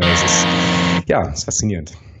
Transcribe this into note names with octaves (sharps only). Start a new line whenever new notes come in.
F2 D#3